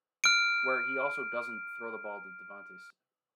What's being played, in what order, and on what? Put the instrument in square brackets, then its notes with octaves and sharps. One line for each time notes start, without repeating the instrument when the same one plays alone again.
[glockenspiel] F6 D7